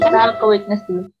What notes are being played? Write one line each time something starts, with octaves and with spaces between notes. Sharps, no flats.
E5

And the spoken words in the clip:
Okay. Kan ke weakness dulu.